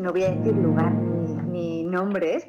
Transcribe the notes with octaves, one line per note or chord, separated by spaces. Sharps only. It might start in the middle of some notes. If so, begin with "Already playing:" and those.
A2 D#3 F3 G#3 A#3